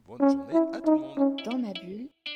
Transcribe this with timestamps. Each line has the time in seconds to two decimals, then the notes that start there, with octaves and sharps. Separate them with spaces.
0.21 C#4
0.53 E4
0.85 D#4
1.17 C#4